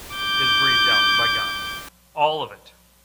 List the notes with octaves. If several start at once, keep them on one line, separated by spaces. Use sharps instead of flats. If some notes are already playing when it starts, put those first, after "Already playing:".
D6 G6